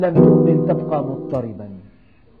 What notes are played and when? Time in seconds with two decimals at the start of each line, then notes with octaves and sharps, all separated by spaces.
0.15 D#3 F3 B3 F#4 G4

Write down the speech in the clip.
لم تؤمن تبقى مضطربا.